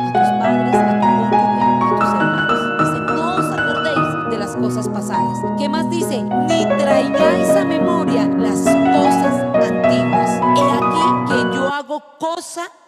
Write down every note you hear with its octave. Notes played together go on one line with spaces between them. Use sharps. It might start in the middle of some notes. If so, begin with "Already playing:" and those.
Already playing: B2 G#5
G#3 F#5
B2 E5
G#3 G#5
B2 A#5
G#3 G#5
B2 A#5
C#6
G#3
E6
D#3 F#6
F#6
A#3 E6
D#3 E6
A#3 E6
D#3 E6
F#6
A#3
E6
D#3 D#6
A#3
B2
G#3
B2 A#5
G#3
B2
G#3
B2 F#5
E5
G#3
C#5
C#3 D#5
C#5
F#3 A#3 D#5
C#3 D#5
F#3 A#3
C#3
F#3 A#3
C#3 E5
F#5
F#3 A#3
G#5
B2 C#5
F#3 A#3 D#5
B2 E5
F#3 A#3 G#5
B2 B5
C#6
F#3 A#3
D#6
B5
B2 C#6
F#3 A#3 F#6